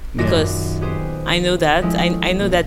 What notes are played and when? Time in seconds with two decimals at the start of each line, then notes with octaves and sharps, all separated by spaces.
0.18 D#1 F#2 D#3 D5 C6 A#6
0.81 B3 G4 G#4 B4 C5
1.82 F3 G#3 A3 C4 C#4 E4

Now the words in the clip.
because I know that. I, I know mm. that